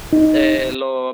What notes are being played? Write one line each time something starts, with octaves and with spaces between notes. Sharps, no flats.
D#4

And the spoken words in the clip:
Eh, lo